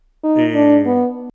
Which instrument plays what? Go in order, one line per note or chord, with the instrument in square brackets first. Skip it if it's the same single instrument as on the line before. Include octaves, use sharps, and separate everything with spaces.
[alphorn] D#4
D4
B3